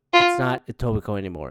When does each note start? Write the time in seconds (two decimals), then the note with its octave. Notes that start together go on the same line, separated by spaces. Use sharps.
0.13 F4